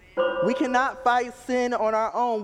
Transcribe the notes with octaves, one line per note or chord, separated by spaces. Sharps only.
F4 C5 C#5 B5 C6 D6